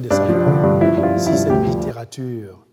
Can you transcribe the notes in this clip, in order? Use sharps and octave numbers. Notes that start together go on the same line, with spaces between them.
G2 D4
F3
D3
G2
F3 E4
G2
F4
F3
E4
G2
D2 G4
F3